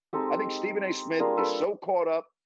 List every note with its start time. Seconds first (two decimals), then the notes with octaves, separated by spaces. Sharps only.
0.13 G#3 C4 D#4 G4 A4
1.19 G3 A#3 D4 F4 G#4 A#4
1.37 A4 B4